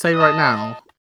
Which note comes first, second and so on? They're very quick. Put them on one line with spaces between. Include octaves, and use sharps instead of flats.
D#6 D#5 A5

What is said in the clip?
say right now,